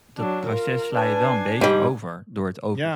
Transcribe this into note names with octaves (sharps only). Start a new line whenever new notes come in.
F#3 D4
F4 A#4
D4 B4 G#5 A5
C7
G#2 G3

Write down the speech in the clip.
Dat proces sla je wel een beetje over door het over Ja.